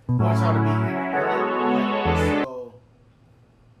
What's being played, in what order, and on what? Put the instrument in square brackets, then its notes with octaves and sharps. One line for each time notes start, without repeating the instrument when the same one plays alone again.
[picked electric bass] B2
[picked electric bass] A2 [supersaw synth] F#3 C#4 E4
[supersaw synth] G#3 B3 F#4 A4 C#5
[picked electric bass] E2 [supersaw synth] G#3 B3 D4 A4